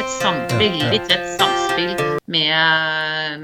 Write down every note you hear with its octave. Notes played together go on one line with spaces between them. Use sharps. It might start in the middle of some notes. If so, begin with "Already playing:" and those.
Already playing: C4
F3
C4
F3
F3
F3 G4
F3
D3